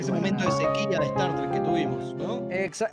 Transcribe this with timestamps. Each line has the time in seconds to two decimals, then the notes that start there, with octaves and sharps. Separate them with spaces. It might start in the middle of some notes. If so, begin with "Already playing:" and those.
Already playing: C#3
0.12 G#3
0.46 C#3 C#5 C#6
0.64 D#5 D#6
0.81 G#3
0.98 C5 C6
1.15 C#3 G#4 G#5
1.33 F4 F5
1.50 F3 G#3 G4 G5
1.68 F4 F5
1.85 C3 F4 F5
2.20 F3 G#3 C#5